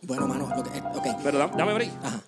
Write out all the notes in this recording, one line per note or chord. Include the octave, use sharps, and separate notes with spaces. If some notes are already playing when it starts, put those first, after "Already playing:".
D2 C3 G3 B3 D#6
F5
F5
G5
F5
C3 F3 G#3 G5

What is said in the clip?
bueno, mano, lo que, eh, ok. Pero da- dame break, Ajá.